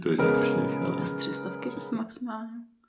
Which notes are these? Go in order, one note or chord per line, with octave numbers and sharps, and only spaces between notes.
C#3 G#3 B3 A#4